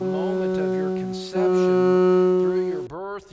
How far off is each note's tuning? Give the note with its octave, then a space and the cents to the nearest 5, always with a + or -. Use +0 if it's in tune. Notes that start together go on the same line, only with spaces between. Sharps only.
F#3 +15
F#3 -20